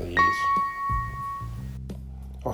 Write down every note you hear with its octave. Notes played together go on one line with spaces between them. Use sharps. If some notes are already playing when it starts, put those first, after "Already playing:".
C#6 A#6